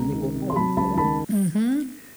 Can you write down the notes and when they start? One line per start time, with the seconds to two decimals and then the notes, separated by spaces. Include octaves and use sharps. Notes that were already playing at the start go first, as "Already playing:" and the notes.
Already playing: C#2 A#5
0.14 D#3
0.35 C3
0.50 C6
0.56 F#3 A5 B5
0.77 C#2 A5 B5
0.97 D#3 A5 B5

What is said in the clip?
mismo punto, ¿no?